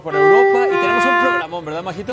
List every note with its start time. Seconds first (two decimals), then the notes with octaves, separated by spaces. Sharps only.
0.11 G4
0.70 F4